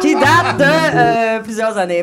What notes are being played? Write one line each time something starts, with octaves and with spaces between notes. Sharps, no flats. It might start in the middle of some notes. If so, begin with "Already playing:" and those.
Already playing: F#4
A2
E3 C4
D#3 E4 G#4